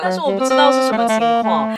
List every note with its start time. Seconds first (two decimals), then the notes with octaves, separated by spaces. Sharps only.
0.04 F#3
0.27 G3
0.40 C4
0.50 C4
0.92 A3
0.97 A#3
1.09 A3
1.20 A#3
1.43 A3